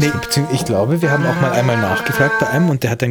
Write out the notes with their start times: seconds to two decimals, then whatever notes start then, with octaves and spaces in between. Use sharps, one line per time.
0.01 A#3
1.02 A3
1.20 E3
1.36 F3
1.53 F#3
1.70 A#3
1.87 A3
2.00 A#3
2.14 A3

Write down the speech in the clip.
Nee, ich glaube, wir haben auch mal einmal nachgefragt bei einem und der hat dann